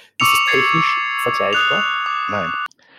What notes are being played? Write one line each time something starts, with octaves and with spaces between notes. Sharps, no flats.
C#6 D6 E6 C#7 F7
G#6 A6 C7 C#7
D#6 F#6 F7
D6